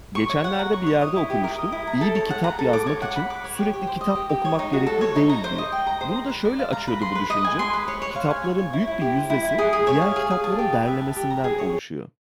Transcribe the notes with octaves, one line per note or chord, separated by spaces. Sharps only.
C#6
C#5
F#5
A#5
C#6
C#5
D#5
E4
G4
A#4
D#5
E4
A#5
A4
C#5
F#5
A#5
A4
D6
C#5
F#5
B5
D6
C#5
G4
G4
C5
D#5
G4
G4
C#5
D#4
F#4
A4
C#5
D#4
A#5
C5
D#5
G5
A#5
C5
A#5
B4
D5
F5
A#5
B4
C6
B4
D#5
G#5
C6
B4
C#5
C#5
F5
G#5
C#5
C#5
E4
E4
G4
C5
E4
E4
G#4
G#4
C#5
F5
G#4
G#4
A5
G4
B4
E5
A5
G4
A#5
G#4
C#5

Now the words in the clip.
Geçenlerde bir yerde okumuştum. İyi bir kitap yazmak için sürekli kitap okumak gerekli değil diye. Bunu da şöyle açıyordu bu düşünce. Kitapların büyük bir yüzdesi diğer kitapların derlemesinden oluşuyor.